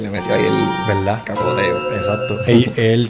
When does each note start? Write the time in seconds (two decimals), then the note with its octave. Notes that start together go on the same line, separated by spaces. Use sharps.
0.17 F#3 A#4 G5 A#5 D6
1.36 B2 A#3 D#4 C5 B5 E6 F6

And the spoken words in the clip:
le metió ahí el ¿Verdad? cacoteo. Exacto. Él, él